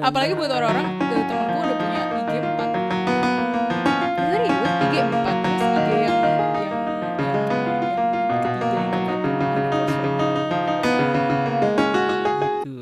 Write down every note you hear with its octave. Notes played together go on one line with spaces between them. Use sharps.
D#3
D#3
D#3
F#3
F#3
C#4
C#4
A#3
F3
D#4
F3
D#4
A#3
D#3
F4
A#3
F#3
F#3
B3
B3
A#3
A#3
F3
C#4
F4
F3
F3
C#4
F3
C#3
A#3
A#3
F#3
F#3
A#3
D#3
A#3
F4
D#3
G#4
D#4
A#3
D#4
F3
C#3
G#3
B3
F4
F4
A#3
F4
B2
B2
A#3
F#3
F#3
D#4
C#3
C#3
C#3
D#4
C#3
C#3
D#4
D#4
F3
D#4
B3
C#3
C#3
C#3
A#3
G#3
C#4
F#4
F#4
G#4
G#4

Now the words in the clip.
apalagi buat orang-orang eh, temanku udah punya IG 4 serius IG 4 terus IG yang yang yang yang ketiga yang keempat pun ada close friend-nya lagi gitu. Gitu